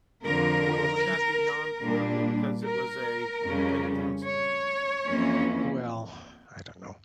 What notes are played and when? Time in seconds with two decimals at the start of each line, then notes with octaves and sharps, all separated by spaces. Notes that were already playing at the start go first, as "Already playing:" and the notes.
0.23 F2 D3 F3 A#4
1.84 A#2 G3 D4
2.65 A#4
3.45 F2 C#3 G3 C#4
4.25 C#5
5.06 F2 E3 A#3 C#4